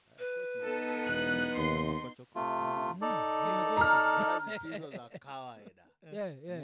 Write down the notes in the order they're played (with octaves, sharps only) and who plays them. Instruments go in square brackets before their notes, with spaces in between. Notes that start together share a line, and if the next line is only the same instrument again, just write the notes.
[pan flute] B4
[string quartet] B3 D#4 [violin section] A4
[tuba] E1 [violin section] F#6
[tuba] D#2 [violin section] C6
[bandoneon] C3 A3 F4
D#4 A4 D5
[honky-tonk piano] A#5 F6